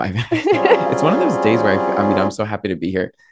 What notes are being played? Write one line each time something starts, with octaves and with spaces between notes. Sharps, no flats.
F#3 G3 C4 C#4 F4 G#4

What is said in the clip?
I, it's one of those days where I, I mean, I'm so happy to be here,